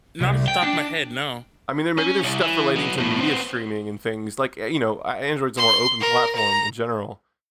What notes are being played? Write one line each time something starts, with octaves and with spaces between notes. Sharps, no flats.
C2
G5
D4
C#4
C2
E3
F#3 B3
F2 A2
B3 C4
C6
A#4
A#5